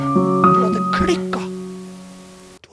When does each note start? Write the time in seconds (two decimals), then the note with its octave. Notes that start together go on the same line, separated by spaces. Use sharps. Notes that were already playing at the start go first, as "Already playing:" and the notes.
Already playing: C#3 D6
0.15 F#3
0.43 F#3 D#6
0.72 F#3
1.00 F#3